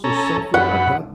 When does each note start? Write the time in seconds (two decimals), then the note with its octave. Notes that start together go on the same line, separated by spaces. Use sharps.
0.04 C#4 A4 A#5
0.54 F#2 F#5 B5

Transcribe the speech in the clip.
to suffer at that